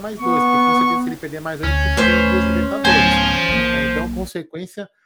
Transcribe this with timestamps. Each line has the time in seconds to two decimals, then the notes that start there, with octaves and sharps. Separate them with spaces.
0.20 B3 C#6
1.63 D2 C#4
1.97 D#1 A3 B4 C5
2.85 D1 A3 B3 C5 G#5 A5
3.48 B1 A#3